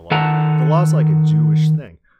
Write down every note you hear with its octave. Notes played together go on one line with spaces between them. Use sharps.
D#3 A4 F#5 A5 A#5